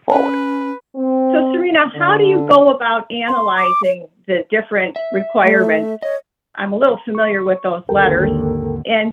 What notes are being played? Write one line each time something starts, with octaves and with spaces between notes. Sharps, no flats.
C#4 B4
C4
D3
C6
D6
C#5
E5
A3
C#5 D#5
C#6
G#1 D#2 D3 A4 A#4 G5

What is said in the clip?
forward. So, Serena, how do you go about analyzing the different requirements? I'm a little familiar with those letters, and